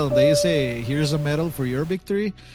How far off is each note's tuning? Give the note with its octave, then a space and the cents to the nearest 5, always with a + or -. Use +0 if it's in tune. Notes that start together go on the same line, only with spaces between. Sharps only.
D5 -15